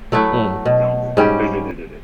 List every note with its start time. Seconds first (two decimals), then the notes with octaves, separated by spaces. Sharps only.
0.12 F#3 A3 B3 E4
0.65 B2
1.17 G#2 G3 C#4 G4